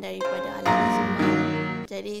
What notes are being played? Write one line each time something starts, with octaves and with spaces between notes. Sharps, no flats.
C#3 C5
A#1 G2 F#3 A#3 F4 G#4 A#5
D#3 F#3 A#3